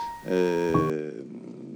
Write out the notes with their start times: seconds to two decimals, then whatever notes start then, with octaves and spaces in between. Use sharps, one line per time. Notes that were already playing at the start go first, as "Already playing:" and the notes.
Already playing: A#5
0.74 D#3 C#6